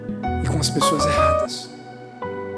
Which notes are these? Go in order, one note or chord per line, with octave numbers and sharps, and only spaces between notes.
G#3
E2
B2
G#3
G#3 C#5 C#6
E2 D5 D6
E2 D#5 D#6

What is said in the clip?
e com as pessoas erradas.